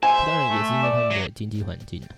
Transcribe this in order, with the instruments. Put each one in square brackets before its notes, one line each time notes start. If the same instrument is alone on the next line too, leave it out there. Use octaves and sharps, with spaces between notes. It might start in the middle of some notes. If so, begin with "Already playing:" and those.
[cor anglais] C5 [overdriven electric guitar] E5 [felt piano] G#5
[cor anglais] A3
D5
[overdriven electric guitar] F#3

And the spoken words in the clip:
当然也是因为他们的经济环境、